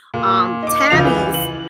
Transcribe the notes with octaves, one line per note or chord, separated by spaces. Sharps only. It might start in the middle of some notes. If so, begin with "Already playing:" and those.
A#2
D#4 D6
C#2 F4 F7
E3
F#7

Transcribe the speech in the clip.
Um, Tabby's